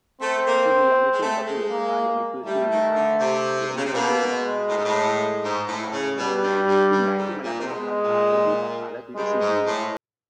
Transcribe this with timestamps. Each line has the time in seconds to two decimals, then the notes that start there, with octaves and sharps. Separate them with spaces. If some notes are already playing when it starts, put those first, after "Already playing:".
0.21 A3 C4
0.46 A#3
1.12 G#3
1.21 A3
1.45 G#3
1.70 A#3
2.44 G3 A3
2.70 D#3
2.95 D3
3.19 C3
3.76 C#3
3.85 C3
3.94 B2 A#3
4.31 G#3
4.68 A2
4.76 G#2
4.84 A2
5.43 G#2
5.68 A2
5.92 C#3
6.17 B2 G3
6.43 G2
6.67 G2
6.92 G2
7.17 G#2
7.42 A#2
7.60 C3
7.66 B2 G#3
8.04 A#2
9.16 G2 G#3
9.41 G#2
9.66 A2